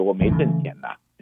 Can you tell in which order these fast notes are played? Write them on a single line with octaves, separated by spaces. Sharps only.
F3 A3 E3 C#3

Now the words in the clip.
我没挣钱呐，